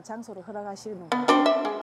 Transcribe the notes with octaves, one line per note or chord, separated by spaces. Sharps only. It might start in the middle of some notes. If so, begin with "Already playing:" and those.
B3
C4 D4 F#4
E5
G#3